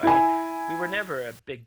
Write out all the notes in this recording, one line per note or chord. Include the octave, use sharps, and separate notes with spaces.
E4 G#5